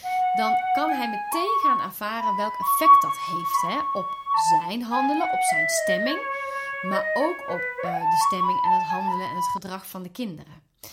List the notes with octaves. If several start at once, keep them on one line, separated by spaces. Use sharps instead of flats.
F#5
G#5
C#6
B5
C#6
C#6
C#6
B5
C#6
C#6
A5
G#5
F#5
E5
D#5
C#5
C#5
D#5
C#5
B4
C#5
F#5
G#5
A5
C#6
B5
A5
G#5
A5
B5